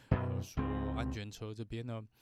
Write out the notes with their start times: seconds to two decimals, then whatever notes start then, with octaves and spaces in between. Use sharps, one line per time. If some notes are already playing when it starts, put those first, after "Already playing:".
0.11 F#2 B2
0.57 C#2 C4